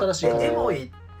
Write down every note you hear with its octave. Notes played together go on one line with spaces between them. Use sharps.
A#2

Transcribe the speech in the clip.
新しい風。えエモいっ